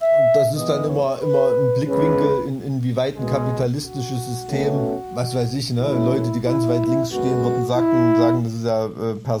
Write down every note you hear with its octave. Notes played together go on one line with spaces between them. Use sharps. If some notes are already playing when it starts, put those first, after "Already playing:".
Already playing: E5
G#2 E3 B3 D#5
C#5
B4
E2 C#3 G#3 C#4 B4
C#2 B2 G#3
F#4
B2 A3 C#4
F#2 E3 A3 C#4 E4
E4
F#2 C#3 G#3 B3 F#4
E4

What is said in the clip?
das ist dann immer, immer ein Blickwinkel, in, inwieweit ein kapitalistisches System was weiß ich, ne, Leute, die ganz weit links stehen, würden sagen, sagen, das ist ja äh, per